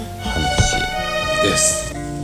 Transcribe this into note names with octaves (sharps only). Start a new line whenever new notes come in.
F#5
D#5